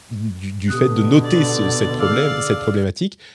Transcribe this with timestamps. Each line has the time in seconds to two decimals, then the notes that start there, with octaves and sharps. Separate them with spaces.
0.68 B2 D3 G4 D#6 F#6
1.25 D5
2.00 G#4 D5 F5 D6 E6